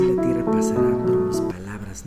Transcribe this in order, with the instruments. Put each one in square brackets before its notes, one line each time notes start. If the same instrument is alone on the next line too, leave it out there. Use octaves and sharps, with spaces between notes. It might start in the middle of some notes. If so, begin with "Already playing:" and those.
Already playing: [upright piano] F#3
E4
A3
B2
F#3
E4